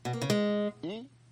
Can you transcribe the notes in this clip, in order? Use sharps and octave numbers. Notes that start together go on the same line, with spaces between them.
B2
A#3
C#3
G#3